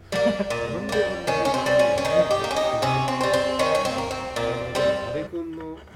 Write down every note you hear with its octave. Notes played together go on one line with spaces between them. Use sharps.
G3 A#3
A#2
G3 A#3
D#3 C#4
C#4
C4
G3 C4
C#4
C#4
D#3 D#4
G4
A#3
C#4
D#4
C3 C#4
C4
G3 C4
C4
D#3 C#4
C#4
C4
A#3
C4
A#2
G3 C4